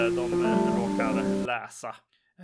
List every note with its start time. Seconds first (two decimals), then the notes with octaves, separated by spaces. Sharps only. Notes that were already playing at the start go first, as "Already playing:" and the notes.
Already playing: F3
0.32 F3
0.44 A3
0.52 G3
0.72 G3
0.86 D4
0.99 C4
1.12 G3
1.25 G3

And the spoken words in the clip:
de råkar läsa.